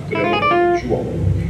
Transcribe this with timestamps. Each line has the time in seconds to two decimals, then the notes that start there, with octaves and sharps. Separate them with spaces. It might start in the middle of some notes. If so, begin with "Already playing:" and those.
0.15 E4
0.24 F4
0.33 G#4
0.42 D5
0.51 F4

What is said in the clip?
estou lendo João.